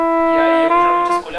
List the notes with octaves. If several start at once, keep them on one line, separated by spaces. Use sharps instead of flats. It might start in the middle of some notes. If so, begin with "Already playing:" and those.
Already playing: E4
F4
F4